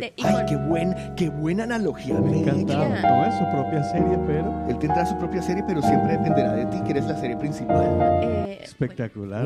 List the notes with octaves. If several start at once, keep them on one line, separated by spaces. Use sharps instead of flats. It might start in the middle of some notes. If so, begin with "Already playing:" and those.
C#2 C#3 F#3 E5 F#5
E5 F#5
G#1 G2 E3 G3
F5 G5
D#2 D#3 F#3
F#5 G#5
A1 G#2 D#3 G3 F5 G5
D#5 F5
F#1 F2 D3 F3 A#3 D#5 F5
D#5 F5